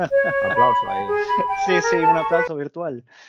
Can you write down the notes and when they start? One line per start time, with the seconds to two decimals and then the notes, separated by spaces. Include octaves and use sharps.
0.11 C#5
0.56 B5
0.87 G5
1.07 G#4
1.28 B5
1.48 G5
1.68 G#4
1.82 A#4
2.00 A5
2.13 C#6
2.29 B4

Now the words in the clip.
Aplauso ahí. Sí, sí, un aplauso virtual.